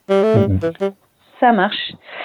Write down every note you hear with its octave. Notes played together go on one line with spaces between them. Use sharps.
G3
A3
G3
E3
G3